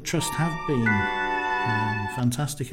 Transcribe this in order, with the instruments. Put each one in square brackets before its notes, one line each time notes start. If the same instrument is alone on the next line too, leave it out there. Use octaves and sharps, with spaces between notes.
[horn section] F#3 A5 A#5 [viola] D6
[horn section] G2 F#4 [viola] A5 [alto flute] B5 [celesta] F#6 B6 C7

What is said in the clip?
trust have been um, fantastic